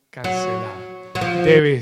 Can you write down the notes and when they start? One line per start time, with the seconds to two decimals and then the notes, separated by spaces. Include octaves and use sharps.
0.24 F#3
1.15 F#3
1.21 F3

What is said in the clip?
cancelada. Debe